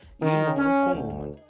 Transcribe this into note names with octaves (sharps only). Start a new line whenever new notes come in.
D#3
C#4
D2